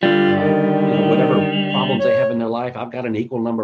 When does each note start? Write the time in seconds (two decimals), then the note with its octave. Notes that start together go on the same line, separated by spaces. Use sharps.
0.03 D3 G3 F4
0.39 D#3
2.00 C#5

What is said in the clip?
uh, you know, whatever problems they have in their life, I've got an equal number